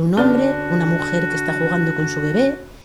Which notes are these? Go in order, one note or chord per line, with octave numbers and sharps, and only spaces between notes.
D3 C#4 F#4 G#4 B4 D5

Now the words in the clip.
un hombre, una mujer que está jugando con su bebé